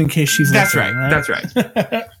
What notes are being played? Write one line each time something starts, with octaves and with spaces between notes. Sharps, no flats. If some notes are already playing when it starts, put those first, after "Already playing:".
G6
F6 C7
F6